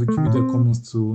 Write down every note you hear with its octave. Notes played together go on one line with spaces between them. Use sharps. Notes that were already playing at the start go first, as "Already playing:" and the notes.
A3
D#3
A2
C4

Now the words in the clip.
Wikimedia Commons zu